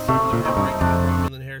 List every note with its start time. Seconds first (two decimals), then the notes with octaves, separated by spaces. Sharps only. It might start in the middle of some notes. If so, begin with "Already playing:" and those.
Already playing: C4 D#4
0.08 C3 A3
0.33 A#2
0.45 C4 D#4
0.57 G2
0.81 F2 D4